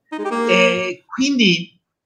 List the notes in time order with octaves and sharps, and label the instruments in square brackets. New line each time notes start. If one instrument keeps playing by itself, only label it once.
[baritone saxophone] D#4
G#3
G4
A#3